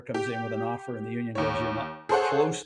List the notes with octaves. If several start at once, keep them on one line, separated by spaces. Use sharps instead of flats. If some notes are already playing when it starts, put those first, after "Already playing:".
G4
D#2 C#5
G#4 A4 C5 C#5 F#5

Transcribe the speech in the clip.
comes in with an offer and the union goes, you're not close